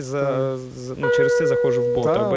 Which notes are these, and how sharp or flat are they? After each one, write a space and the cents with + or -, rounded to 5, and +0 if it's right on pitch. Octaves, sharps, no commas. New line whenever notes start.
B4 -35